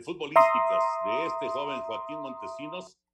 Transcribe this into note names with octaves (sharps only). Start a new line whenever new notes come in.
E5 A#5 C6 D#6